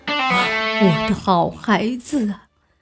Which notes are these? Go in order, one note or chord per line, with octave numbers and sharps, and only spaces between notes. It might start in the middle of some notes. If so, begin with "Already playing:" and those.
D4
C4
B3
A3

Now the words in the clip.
：“啊，我的好孩子啊！